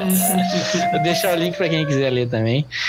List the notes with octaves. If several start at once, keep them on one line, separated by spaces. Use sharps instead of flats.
F5
F#5
F5
D#5
F5
E5
D#5
D5
C#5
C5
C#5